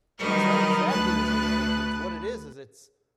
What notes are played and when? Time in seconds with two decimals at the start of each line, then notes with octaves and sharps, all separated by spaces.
0.19 D#3 F#3 G3 D#4 A#4 B4
0.90 D2 B4 A5 F#6